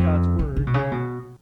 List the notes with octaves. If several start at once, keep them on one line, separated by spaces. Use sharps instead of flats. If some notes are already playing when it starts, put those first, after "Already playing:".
Already playing: F2
C#3
C#3
B2
C#3
B2